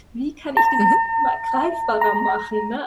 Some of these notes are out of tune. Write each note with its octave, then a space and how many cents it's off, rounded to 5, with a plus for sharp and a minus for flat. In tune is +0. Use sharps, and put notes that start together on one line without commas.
A#5 -45
A#5 +0